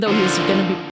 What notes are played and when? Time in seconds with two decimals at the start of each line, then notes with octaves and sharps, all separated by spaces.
0.07 D3 F3